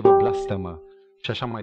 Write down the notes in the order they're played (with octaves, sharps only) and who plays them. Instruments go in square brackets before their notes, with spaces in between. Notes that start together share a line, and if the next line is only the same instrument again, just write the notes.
[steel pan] G4